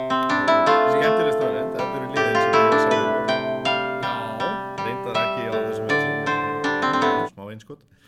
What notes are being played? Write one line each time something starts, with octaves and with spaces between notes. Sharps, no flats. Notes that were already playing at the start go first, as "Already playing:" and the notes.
Already playing: C3
C4
G3 D4
E4
A3 F4
A3
C3
G3
A2 G4
F4
A3 E4
D4
C3 B4
C3 G5
G3 F5
G3
G3
G3
G3 E5
A2
D3 D5
D3 C5
G3 D4
C4
C4
A2 B3